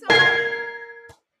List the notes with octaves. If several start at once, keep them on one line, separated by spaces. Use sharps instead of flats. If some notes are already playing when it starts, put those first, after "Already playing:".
A#4 G#6 C7